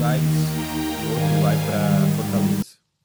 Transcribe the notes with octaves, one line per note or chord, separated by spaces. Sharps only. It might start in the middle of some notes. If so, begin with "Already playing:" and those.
Already playing: D#2 D#3 A#3
G5 A#5
G#2 D#3 G3 F5 G#5